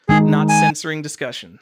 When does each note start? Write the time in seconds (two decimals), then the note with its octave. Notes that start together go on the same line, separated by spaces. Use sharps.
0.09 D#3 G#3 D#4 G#4
0.49 G#5